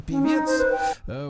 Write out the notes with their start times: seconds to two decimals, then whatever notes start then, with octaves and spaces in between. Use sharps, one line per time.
0.10 C#4
0.23 D#4
0.46 C5
0.59 B4
0.72 G5